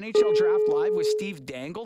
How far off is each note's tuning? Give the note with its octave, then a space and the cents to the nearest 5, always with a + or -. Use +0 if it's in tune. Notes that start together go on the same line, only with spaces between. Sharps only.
G#4 +45